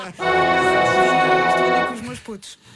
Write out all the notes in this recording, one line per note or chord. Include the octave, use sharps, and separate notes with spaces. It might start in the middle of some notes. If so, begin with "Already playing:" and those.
F2 E3 F#4 F#5